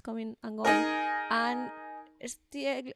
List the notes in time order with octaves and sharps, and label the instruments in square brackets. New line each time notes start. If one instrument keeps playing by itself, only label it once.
[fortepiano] D#4 G#4 A#4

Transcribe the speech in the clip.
coming and going, and Stieg,